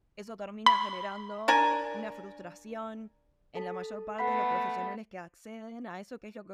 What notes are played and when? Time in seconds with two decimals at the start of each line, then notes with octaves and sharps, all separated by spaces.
0.66 B5
1.48 D4 A#4 G#5
3.55 A4 A5
4.19 A3 B3 F#5 B5 B6